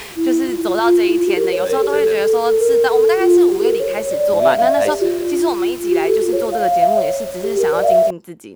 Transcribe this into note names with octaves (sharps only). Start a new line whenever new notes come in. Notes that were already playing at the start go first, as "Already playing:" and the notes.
E4
F4
E4
F4
G4
A#4
C#5
A#4
A4
G4
A4
A#4
A4
F4
G4
A4
A#4
C#5
C#5
D5
E5
F5
E5
D5
G4
F4
G4
A4
F4
C#5
F5
E5
C#5
G4
A#4
D5
F5
E5